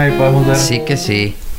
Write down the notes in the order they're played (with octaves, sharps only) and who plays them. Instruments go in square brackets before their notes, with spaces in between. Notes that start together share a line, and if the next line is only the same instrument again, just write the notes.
[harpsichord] G#3 [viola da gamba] F4
[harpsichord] G3
[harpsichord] F#3 [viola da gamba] E4
[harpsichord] E3
D#3
F3
F#3